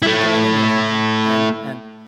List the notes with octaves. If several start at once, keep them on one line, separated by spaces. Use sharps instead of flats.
A3 E4